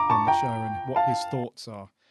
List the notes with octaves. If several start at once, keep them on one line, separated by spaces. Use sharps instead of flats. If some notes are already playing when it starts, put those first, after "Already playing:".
Already playing: A#5 D6
A5 C#6
G5 A#5
F5 A5